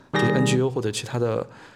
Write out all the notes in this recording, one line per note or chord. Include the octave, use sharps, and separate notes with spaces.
D#3 G3 G#4 A#6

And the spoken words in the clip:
这些 NGO 或者其他的